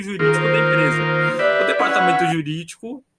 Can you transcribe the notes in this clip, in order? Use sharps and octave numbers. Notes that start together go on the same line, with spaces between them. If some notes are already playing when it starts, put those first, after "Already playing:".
D#3 A#3 F4 G#4
C5
C5
G4 B4 D5 E5
C#4 E4 B4 F#5